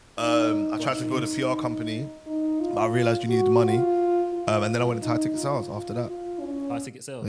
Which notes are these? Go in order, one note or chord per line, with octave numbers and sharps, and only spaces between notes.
D#4
D#4
D#4
F4
F#4
F4
F4
D#4
F4
F4
F4
C#4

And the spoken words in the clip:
Um, I tried to build a PR company, but I realized you needed money. Um, and then I went into high ticket sales after that. High ticket sales.